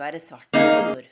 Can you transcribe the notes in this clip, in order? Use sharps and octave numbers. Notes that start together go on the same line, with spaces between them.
A#3 D#4 G#4